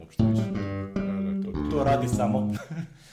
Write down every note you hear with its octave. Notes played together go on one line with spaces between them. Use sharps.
A2
G3
G2
G3
D2
B2
G#2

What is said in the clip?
uopšte više tu. Da, da, to, to, to radi samo.